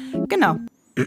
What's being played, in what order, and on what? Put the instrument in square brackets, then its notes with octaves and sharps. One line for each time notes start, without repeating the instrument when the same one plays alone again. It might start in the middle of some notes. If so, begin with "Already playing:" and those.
Already playing: [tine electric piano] C4
[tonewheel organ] F3 G#3 C#4 E4
[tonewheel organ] E3 G#3 [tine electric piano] A#3